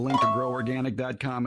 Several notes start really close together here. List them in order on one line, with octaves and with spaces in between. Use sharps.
F5 B5 C#6 E5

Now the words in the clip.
link to groworganic.com